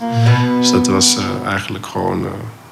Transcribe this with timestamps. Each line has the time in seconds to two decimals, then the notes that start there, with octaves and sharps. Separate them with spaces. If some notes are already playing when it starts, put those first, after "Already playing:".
Already playing: A#2 A#3
0.26 B2 B3